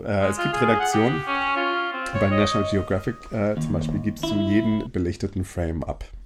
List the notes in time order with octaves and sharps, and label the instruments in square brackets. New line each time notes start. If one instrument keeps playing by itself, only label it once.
[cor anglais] G#3
F4
G#4
F#5
G4
C#4
F4
C4
C#5
D#5
[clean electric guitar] D#2
E4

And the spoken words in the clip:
Äh, es gibt Redaktionen, bei National Geographic äh, zum Beispiel gibst du jeden belichteten Frame ab.